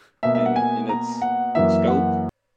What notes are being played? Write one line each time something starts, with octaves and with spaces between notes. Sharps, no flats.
B2 A#3 E5
E5
F#5
G#5
A#5
F#5
F#2 E3 A#3 E5
F#5